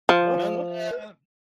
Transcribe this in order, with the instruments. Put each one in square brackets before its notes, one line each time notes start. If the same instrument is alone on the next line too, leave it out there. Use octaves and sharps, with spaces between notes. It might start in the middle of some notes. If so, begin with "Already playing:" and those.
[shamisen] F3